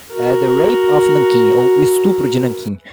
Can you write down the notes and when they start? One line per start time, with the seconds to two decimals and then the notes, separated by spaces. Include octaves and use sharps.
0.11 F#4 A#4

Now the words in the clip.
é, The Rape of Nanquim, ou o estupro de Nanquim.